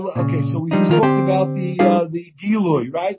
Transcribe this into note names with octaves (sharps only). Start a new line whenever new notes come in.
A#2 C#3
F3 G3 D4 D#4
D#3 F3 F4 A4 A#4
D3 C4 G4 C5
G3 D4 E4 G#4 B4 F5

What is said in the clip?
okay, so we just talked about the uh, the Gilui, right?